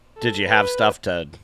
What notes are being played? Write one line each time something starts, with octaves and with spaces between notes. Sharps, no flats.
A4
B4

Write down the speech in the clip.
did you have stuff to?